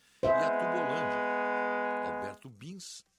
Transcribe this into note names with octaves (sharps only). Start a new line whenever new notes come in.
G#3 B3 C5 E5